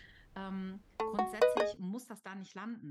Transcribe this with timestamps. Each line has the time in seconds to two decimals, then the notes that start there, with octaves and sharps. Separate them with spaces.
1.00 A3
1.19 F#4
1.42 B4 D#5
1.57 G#4 D#5